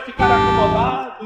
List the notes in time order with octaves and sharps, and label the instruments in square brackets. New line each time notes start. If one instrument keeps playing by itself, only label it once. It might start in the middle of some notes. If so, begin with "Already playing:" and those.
[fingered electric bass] A1 E2 G2 [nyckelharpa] G4 [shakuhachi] A5